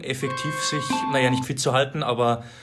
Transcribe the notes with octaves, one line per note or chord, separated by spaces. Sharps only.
C5 C#6
C4 A5